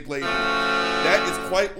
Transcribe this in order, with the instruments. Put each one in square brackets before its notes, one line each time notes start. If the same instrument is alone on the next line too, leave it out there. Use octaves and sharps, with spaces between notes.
[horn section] F3 A3 C#4 F#4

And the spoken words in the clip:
flavonoids. That is quite